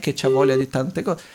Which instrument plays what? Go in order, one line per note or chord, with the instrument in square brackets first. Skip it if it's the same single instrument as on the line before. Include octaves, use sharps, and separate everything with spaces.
[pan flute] G4